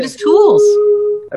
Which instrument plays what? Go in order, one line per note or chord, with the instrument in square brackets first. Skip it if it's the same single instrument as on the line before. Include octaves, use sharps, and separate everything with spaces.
[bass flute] G#4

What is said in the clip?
as tools. I